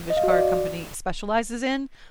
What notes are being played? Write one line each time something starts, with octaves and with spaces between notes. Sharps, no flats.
D#5
F5
F#4
D5